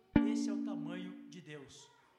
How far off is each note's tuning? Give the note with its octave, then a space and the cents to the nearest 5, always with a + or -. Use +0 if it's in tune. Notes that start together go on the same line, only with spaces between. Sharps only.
A#3 +0 D4 -35